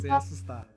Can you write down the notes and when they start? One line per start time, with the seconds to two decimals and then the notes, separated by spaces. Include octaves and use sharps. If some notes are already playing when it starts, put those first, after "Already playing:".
Already playing: F#2
0.10 C#4